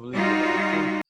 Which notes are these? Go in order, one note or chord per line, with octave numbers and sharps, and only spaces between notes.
G3 D#4 F4 F#4